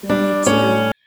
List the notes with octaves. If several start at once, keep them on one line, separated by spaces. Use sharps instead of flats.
G3 D4
A2 C#4